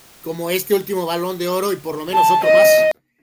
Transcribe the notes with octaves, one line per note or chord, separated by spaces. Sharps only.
A5
D#5